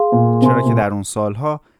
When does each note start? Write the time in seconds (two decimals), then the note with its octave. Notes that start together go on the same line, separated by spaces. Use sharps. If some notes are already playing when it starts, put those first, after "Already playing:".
Already playing: G#4 F5 C6
0.12 A#2
0.42 C3 A#4 G#5 C6
0.66 A#2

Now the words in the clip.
چرا که در اون سالها